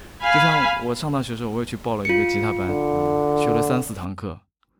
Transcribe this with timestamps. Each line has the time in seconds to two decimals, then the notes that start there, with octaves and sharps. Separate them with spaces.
0.22 F5 G#5 B5
2.05 F4 C#7
2.69 D3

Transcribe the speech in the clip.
就像我上大学的时候，我也去报了一个吉他班，嗯学了三四堂课，